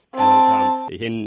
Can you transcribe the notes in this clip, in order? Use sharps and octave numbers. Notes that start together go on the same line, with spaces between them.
C4 A5